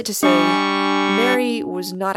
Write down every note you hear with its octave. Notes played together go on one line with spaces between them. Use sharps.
G3 D4 G#5 C#6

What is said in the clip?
it to say, Mary was not